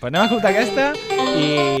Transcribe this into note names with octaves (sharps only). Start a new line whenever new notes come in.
F5
G4
A4
A4
G4
C4
D4
D4
F4